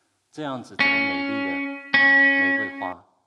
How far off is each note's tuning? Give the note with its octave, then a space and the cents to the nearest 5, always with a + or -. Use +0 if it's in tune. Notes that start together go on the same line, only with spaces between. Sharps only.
C#4 +10
C#4 -10